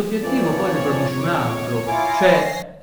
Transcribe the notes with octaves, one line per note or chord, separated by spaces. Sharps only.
F2 E3 F3 C#5 D5
G#3 D6
E4 F4 G#5 D6 A#6 C7